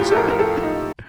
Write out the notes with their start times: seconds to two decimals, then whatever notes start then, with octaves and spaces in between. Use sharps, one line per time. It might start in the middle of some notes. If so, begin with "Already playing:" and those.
Already playing: A2 F3 F4 G4
0.11 A4
0.16 A2 A#4
0.30 A#4
0.39 A4
0.47 A3
0.63 D#4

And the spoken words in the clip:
Esa,